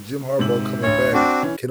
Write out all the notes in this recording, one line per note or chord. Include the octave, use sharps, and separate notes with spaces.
G#2 C3 F#7
A1 D2 C#5
C4 D4 F#4
E3 C#4